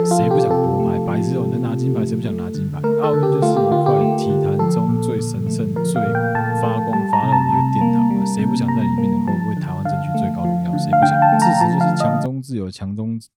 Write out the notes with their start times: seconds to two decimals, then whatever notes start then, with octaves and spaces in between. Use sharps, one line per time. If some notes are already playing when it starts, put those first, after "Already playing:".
Already playing: F3 A4
0.11 F4
0.21 C3
0.31 G4
0.50 C3 A4
0.80 A3
1.09 F3
1.38 C3
1.67 C3
1.96 A3
2.25 A3
2.54 D3
2.84 A3 A#4
3.04 A4
3.13 D3
3.23 G4
3.42 A3 F4
3.57 G4
3.71 D3 F4
3.86 G4
4.01 A3
4.30 D3
4.59 F3 A4
4.89 A#2
5.18 A#2
5.47 A3
5.76 F3 A#4
5.96 F5
6.06 A#2
6.15 G5
6.35 A#2 A5
6.65 A3
6.93 G3 A5
7.13 A#5
7.23 C3
7.32 A5
7.52 C3
7.81 A#3
8.10 G3
8.39 C3
8.68 C3 A#5
8.98 A#3
9.27 F3 A5
9.57 D3
9.85 D3 F5
10.15 A3
10.44 F3
10.73 D3
10.93 F5
11.02 D3 G5
11.22 A5
11.32 A3
11.42 A#5
11.61 F3 A5
11.81 F5
11.90 D3
12.00 D#5